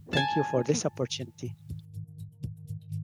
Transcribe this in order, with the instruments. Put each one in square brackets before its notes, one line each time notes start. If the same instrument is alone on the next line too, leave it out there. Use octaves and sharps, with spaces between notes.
[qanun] G#5 A5